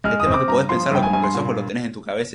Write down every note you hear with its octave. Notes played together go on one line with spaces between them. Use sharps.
G#3 F6
D#6
C4
D6
G2 A#5
F3 C6
G2 G5
G#5
G2 G#5
C6
A#2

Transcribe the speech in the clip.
El tema es que podés pensarlo como que el software lo tenés en tu cabeza